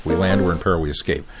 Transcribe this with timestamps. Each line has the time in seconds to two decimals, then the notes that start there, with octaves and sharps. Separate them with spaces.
0.10 A#3
0.30 C4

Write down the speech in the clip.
We land, we're in peril, we escape.